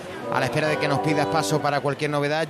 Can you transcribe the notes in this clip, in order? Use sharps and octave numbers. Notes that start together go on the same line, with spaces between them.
A#2 B3
G2 G3 B3 F#4 C5
B4
F#5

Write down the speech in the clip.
a la espera de que nos pidas paso para cualquier novedad.